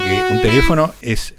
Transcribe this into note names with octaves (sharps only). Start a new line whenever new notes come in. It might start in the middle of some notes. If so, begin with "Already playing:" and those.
Already playing: F#4
E4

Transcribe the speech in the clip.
que un teléfono es